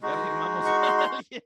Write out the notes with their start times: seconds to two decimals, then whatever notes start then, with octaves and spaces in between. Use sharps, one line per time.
0.02 G#3 D#4 F#4
0.65 C#6
0.82 C6
0.98 C6